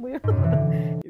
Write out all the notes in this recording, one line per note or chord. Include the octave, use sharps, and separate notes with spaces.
G#2
F#2
C3
E3
D3